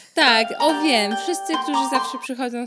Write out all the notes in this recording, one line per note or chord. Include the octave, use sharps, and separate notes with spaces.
G5
F5
A#5
G4 D5 G5
G5
G5 C6
A#5 D6
G5 C6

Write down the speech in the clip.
Tak, o wiem, wszyscy, którzy zawsze przychodzą